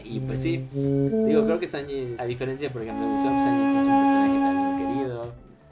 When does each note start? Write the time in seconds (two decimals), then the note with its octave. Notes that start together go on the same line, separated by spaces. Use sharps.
0.12 C3
0.73 C#3
1.10 A3
2.93 C#4 G#5